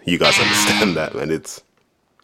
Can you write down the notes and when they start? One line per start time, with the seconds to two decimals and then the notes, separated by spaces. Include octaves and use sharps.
0.24 A3
0.31 G3
0.37 A#2
0.43 G#2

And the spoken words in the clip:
You guys understand that, and it's